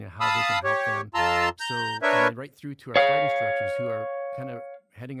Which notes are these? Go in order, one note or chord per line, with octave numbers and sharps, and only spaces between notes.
F5 A5 B5 D#6 E6
G4 C#5
F2 F4 A5 A#5 C6 E6
A#5 G6
D4 A#4 B4 C#5 E5
C#5 F5